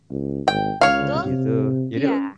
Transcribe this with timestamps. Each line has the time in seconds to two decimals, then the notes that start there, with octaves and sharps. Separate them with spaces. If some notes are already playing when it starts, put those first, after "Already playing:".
0.10 C#2
0.48 G#1 G5
0.81 C#2 C#5 F5
1.24 C3
1.96 C#4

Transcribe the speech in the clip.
oh Betul? gitu jadi Iya.